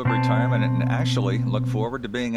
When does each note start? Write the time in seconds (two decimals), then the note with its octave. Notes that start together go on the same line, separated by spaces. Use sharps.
0.05 B2 C4 A5